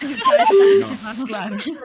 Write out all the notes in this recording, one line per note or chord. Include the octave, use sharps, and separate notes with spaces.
C6
D5
F5
A5
G4